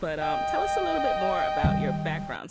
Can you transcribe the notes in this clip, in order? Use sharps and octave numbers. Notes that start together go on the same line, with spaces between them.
D#5 G5
D#3 G3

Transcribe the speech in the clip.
but um, tell us a little bit more about your background.